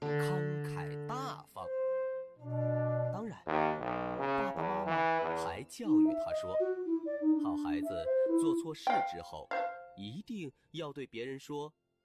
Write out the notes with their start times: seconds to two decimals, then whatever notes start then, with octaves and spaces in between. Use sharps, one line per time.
0.02 D3
1.58 C5
2.39 B2 D4
3.46 D#2
3.79 B1
4.18 C#3
4.54 E2
4.87 E3
5.22 E2
5.84 D#4
6.06 E5
6.28 D#5
6.59 F#4
6.85 E4
7.05 D5
7.20 D#4
7.34 D4
7.84 E5
8.04 C5
8.27 E4
8.87 F5 G5
9.51 C5 F5